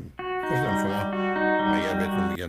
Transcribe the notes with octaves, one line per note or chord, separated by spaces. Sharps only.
F#4
D#4
G3
G3
F#4
D#4
G3
G3
F#4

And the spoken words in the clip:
گفتم شما مگر بهتون میگن